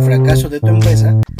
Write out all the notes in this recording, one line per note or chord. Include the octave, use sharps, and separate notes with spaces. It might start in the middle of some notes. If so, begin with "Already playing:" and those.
Already playing: C3
A2